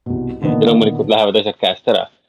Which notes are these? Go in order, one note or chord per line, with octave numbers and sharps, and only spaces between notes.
C2 B2
A#2 D3 D#3 A#3 B3